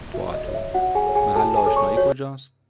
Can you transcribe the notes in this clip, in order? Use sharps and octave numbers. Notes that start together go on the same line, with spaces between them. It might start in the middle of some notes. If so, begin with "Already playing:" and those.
F#4 E5
D#5
A4 C#5
E5
F#4 F#5
G#4 G#5
A4 C#5
G#4 G#5
F#4 A4 A5
G#4 G#5
A4 C#5
C#5 C#6
F#4 C#5